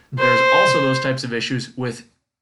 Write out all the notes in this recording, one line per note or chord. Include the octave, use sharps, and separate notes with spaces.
C5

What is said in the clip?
There's also those types of issues with